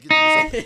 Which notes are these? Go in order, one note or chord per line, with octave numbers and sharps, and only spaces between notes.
D#4